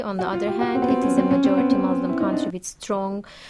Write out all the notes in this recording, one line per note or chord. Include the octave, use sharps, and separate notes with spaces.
F#4
F4
G4
F#4
C4
B3
C4
C#4
C4
C#4
C4
B3
C4
E4
D#4
D4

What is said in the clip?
On the other hand, it is a majority Muslim country with strong